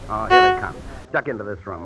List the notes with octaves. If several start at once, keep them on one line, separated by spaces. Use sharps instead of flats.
F#4